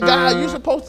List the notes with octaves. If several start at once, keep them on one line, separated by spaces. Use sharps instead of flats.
F3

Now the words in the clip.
God, you're supposed